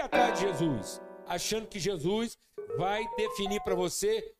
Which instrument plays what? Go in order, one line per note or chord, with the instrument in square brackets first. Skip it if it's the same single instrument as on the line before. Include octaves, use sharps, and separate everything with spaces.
[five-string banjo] F#3 G3 B3 E4 G5
[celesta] G#4
A#4
A#5
B4
C6
F#5
A#4